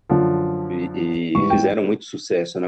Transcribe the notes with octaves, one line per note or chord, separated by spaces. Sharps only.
F#2 D3 F3
G#2 E3 G3 C#6
G5